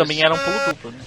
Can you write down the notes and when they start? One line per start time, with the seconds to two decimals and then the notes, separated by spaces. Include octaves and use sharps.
0.33 C#4